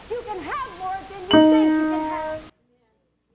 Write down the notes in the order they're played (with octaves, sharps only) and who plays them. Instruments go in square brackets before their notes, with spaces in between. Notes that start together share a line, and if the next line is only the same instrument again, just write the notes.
[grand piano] D#4 F#7